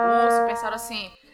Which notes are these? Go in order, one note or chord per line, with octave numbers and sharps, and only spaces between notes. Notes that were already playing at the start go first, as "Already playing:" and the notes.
Already playing: A#3